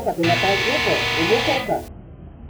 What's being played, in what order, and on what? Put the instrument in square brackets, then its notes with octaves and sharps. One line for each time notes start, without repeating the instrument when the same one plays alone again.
[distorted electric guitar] A#2 B3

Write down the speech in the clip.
ka, tinatawag upo, rumuko ka.